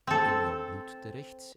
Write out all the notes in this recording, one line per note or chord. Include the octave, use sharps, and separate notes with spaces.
C4 A4